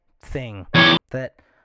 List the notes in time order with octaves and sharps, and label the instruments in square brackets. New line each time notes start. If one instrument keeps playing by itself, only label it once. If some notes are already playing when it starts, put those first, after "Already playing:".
[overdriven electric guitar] E2 G4 [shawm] C#5